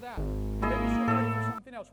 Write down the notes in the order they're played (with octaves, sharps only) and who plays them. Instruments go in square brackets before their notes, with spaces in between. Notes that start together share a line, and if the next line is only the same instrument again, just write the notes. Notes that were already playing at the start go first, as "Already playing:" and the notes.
[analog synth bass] G#1
[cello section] A#3 [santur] E4 G#4 D#5
[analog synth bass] A2 [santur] A4 E5